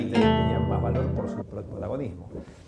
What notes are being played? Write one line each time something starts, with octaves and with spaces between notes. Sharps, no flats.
A#3
E2 C3 E3 G3 A3
D3 G3 A#3 D#4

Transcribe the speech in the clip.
y tenía más valor por su protagonismo.